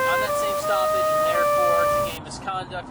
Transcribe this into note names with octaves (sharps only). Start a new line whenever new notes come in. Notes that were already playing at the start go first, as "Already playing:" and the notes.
Already playing: C5
D5
D#5
D5